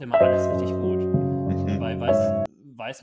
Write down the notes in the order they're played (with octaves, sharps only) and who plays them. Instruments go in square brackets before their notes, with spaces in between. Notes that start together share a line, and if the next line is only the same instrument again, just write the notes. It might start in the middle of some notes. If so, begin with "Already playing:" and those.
[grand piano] E5
F#2 C5 D#5
F#2
F#3
C#3
F#2
F#2
G#2 C#5 E5